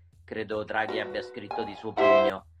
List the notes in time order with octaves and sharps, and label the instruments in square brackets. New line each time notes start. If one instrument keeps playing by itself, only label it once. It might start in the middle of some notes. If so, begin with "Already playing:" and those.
[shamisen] F#4 B4
G#5
[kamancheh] E4 C5 [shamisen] G4 E5 F#5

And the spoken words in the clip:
credo Draghi abbia scritto di suo pugno.